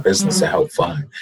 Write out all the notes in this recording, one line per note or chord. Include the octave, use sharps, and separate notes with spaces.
G3
F#3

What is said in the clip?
business and help fund.